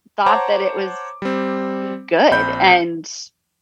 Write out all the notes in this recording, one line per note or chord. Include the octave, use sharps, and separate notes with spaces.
C5 C#5 F#5 A5 A#5 D6
G3 C4
A#1 C4 B5 G6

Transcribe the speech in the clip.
thought that it was going to be good. And